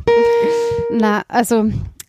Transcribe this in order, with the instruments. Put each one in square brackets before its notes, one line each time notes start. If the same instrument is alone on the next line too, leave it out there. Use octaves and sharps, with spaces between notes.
[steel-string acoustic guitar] A#4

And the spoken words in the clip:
Na, also